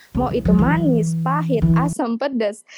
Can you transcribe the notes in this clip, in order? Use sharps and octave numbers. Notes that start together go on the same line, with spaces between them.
C#3
E3
F#3
E3
E3